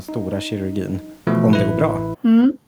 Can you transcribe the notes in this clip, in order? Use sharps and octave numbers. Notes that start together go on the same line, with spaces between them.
D#4
B2 E3 F3 A3
A1 E4 B4